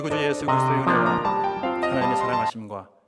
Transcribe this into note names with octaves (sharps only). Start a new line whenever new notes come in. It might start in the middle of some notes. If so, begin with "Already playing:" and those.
Already playing: D5
D4 A4 C5 D#5
C3 D#5
D6
F3 A#3 D4 A#5
A#5
G3 A5
G5
C4 F4 F5
D#5
G3 A5
C6
A5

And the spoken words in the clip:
구주 예수 그리스도의 은혜와 하나님의 사랑하심과